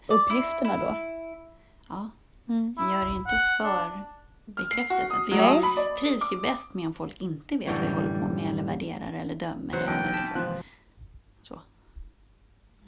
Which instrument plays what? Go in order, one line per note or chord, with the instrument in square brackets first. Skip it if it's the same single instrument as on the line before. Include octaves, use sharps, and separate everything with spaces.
[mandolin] D5
E4
E4
[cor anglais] E4
F#5
D4
[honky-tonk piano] F6
C7
F#4
D#6
F#3
B5
D5
D6
[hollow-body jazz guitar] F#2 A2 D3 E3 G3
[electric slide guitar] C#3 A#4 [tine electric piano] E3 F#3 F#5 [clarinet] C5
[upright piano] B1 [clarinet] G5
[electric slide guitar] A5 [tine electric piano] B6
[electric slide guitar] G#2 C3 [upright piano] F3 F#6 [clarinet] F4
[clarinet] E3